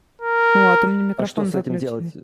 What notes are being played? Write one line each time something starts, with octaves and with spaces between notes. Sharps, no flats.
A#4